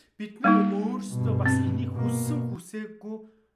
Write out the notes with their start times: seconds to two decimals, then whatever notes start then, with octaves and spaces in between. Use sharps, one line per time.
0.44 G3 A#3 D#4
1.11 G2 B2
1.46 C4
1.93 B2 A#3